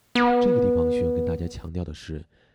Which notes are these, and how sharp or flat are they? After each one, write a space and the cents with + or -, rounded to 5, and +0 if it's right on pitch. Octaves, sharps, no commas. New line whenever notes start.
B3 -20